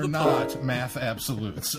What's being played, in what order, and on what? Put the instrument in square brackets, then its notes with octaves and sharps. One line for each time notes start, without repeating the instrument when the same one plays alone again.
[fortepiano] C#4 E4 G#4 A#4 D#5 E5